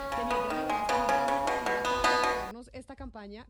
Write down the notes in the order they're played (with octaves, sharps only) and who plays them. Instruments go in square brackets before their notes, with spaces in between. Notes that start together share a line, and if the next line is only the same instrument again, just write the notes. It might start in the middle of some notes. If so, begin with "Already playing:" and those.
Already playing: [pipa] C#4
C#3
B3
D#3
G#3
C#3 B3
C#3
C#3
B2
B2
B3
B2 B3
B2